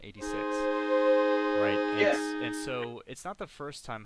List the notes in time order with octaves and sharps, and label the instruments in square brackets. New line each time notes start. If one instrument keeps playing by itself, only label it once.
[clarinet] D#4 [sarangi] G#4 [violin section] C5